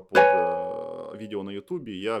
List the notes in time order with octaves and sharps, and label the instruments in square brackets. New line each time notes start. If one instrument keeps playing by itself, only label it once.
[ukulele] B4 C#5 G#5